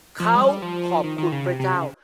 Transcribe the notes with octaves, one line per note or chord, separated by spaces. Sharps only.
F3
G#3
G3
F3
D#3
D#3
C#3
C3
C3
C#3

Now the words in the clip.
เขาขอบคุณพระเจ้า